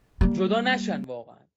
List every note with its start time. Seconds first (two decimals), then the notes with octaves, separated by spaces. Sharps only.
0.21 G3 A#3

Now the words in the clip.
جدا نشن واقعا.